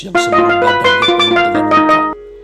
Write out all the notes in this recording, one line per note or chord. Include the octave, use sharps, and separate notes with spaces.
F4 F5
D#5
F4
F5
B4
B5
B4 C6
D6
F4
D6
F4
F5
D#4
D#5
D#4
D#5